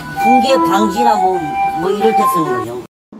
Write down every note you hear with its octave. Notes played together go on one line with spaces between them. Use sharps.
G5
E4
G#5
F#5
G5
G#4
G5
C6
F#4